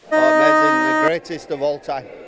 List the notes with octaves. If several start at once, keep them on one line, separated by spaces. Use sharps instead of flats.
D#4 D#5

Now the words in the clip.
Amazing, the greatest of all time.